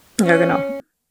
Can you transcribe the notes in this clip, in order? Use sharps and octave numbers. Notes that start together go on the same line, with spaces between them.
C#4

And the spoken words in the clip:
Ja, genau.